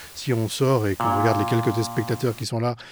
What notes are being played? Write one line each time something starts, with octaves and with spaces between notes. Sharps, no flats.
A#2